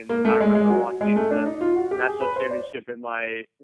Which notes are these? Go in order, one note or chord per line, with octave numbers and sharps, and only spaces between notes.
A#3
A3
G#3
G#3
F#3
G#3
A3
D4
D#4
F4
F#4
G4
G#4
B4
C5
D5